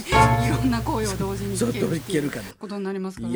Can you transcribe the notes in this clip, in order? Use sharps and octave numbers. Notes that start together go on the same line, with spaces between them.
C2 A#2 F4 A4 C#5